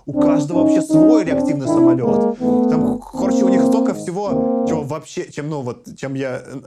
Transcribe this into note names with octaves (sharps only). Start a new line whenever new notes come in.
D2 D3 C4 D4
G2 E3 C#4 D#4
D2 D3 C#4 D#4
E2 B2 C4 D4
G#2 D#3 D4 E4
E2 C3 D#3 G#3 A#3
G#2 E3 A3 B3
F#2 D3
D#2 D#3 A#3 C4
F#2 C#3 E3
G#2 D#3
D2 C3 D#3 A#3 C4
F2 D3